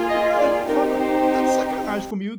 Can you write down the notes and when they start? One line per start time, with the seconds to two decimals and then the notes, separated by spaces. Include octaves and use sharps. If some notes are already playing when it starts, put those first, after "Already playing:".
Already playing: A#3 F4 G#4
0.09 D#5
0.37 D5
0.68 C4 D#4 G4 A#4
0.98 C5